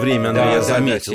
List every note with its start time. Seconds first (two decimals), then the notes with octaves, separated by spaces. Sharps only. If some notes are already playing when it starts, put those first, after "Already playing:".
Already playing: C#5
0.11 D#5
0.35 D#3 C#5
0.61 B4